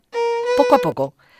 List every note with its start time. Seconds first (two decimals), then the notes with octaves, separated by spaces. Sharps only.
0.13 A#4
0.46 B4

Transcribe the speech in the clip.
Poco a poco